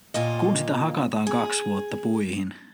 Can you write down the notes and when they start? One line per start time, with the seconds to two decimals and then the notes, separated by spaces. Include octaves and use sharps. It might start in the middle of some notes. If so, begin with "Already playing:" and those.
0.14 D#2 A#2 F4 D#5
1.27 G#4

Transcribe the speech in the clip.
kun sitä hakataan kaksi vuotta puihin,